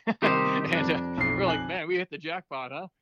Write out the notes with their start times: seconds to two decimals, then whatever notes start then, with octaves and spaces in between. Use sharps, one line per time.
0.22 C3 D#3 G3 D#4 G4 C5
0.71 F2 D4
1.18 B1 C7
1.47 G#5 F#6 F#7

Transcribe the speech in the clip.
and uh, we're like, man, we hit the jackpot, huh?